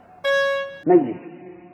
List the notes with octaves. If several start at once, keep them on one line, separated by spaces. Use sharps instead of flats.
C#5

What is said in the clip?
ميت.